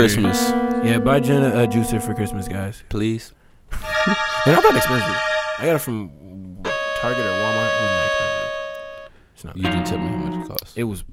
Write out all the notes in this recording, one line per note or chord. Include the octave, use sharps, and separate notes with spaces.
A#3 B3
D#5 A5 D6 F6 G#6 A#6
C#5 D#5
F3 F#3 D#4 F5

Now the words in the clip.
Christmas, Yeah, buy Jenna a juicer for Christmas, guys. please. They're not that expensive. I got it from Target or Walmart. It wasn't that expensive. It's not. You didn't tell me how much it cost. It was